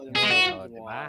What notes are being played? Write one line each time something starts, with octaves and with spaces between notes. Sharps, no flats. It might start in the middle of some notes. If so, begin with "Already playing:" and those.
G#4
G#3
F#4